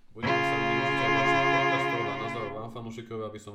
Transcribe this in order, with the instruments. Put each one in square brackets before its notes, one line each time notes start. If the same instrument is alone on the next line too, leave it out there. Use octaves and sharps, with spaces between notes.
[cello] C#3 F4